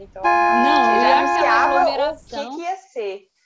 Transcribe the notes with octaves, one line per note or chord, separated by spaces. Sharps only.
F4 G#5